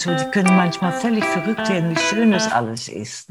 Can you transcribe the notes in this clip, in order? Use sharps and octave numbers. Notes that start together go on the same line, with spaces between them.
C4
E4 G4
C4
E4 G4
A3
E4 B4
A3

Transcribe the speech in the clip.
so, die können manchmal völlig verrückt werden, wie schön das alles ist.